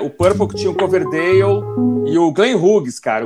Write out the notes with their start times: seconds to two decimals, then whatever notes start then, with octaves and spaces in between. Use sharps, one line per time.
0.20 G2
0.35 G3
0.54 G#4
0.76 F#4
0.94 F#4
1.06 C6
1.19 E6
1.32 A2
1.62 G#4
1.77 B3
1.96 G#4